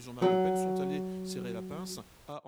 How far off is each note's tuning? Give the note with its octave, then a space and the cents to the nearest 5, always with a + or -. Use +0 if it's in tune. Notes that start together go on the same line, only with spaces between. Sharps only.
F#3 +10